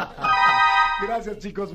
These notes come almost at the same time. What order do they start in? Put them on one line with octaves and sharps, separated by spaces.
D#6 G5 B5 A#5